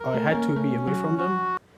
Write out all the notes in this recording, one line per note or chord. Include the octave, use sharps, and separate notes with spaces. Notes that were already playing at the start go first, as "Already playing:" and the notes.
Already playing: A#4
A3
C#4
A#3
A3 C#4
F#3 F#4
D#3
F3 F#4